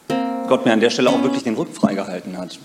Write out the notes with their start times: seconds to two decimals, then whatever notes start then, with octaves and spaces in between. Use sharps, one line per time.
0.10 A#3 C4
1.07 B3 C#4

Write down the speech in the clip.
Gott mir an der Stelle auch wirklich den Rücken freigehalten hat.